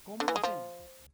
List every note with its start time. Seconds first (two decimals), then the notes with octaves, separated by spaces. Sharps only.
0.20 D3
0.28 E3
0.36 G#3
0.43 F3